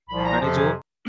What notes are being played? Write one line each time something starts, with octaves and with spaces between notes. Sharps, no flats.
C2 A#2 F3 B5
A#5
F2 C3 F3
G#5